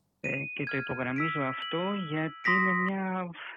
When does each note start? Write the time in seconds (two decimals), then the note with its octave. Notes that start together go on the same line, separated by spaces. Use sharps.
0.24 D#7
0.67 F6 G#6
1.16 E6 B6 D7
1.62 F#7
2.44 C6 D#6 A#6 B6 D7